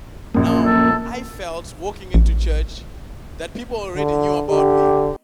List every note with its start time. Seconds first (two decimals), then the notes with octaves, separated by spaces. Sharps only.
0.35 A#1 F#2 A#3
0.65 A4
2.14 A1
3.97 D3
4.49 D3 G4